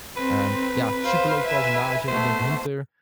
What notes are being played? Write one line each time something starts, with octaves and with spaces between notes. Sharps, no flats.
C4 B4
C5 F5
E5 G#5
A3 B3 C5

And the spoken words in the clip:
Ehm, ja, superleuk personage. Ik denk Hunter.